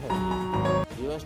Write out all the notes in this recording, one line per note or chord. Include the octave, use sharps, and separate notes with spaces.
F#3 A#5
A#5
G#1 A#5
C#5